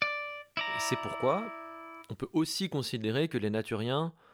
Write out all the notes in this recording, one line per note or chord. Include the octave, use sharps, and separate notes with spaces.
D5
E4 D5 A#5